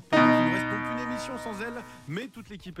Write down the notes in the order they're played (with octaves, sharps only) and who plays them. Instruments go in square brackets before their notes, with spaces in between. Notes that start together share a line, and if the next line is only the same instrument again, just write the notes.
[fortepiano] B2 D#4